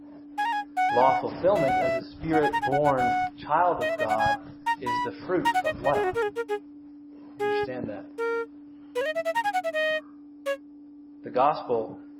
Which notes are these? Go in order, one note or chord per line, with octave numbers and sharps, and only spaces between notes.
G#5
A#5
G#5
F#5
G#5
F#5
E5
F#5
E5
F#5
G#5
A#5
G#5
F#5
F#5
F#5
D#5
E5
D#5
F#5
G#5
A#5
B5
A#5
F#5
D#5
D#5
G#4
F#4
A#4
G#4
A#4
G#4
G#4
A#4
B4
C#5
D#5
E5
E5
A#5
G#5
F#5
E5
D#5
C#5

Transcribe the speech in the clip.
Law fulfillment as a spirit born child of God is the fruit of life. Understand that. The gospel,